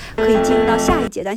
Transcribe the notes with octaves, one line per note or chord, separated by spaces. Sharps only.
A3
F2
A3
F2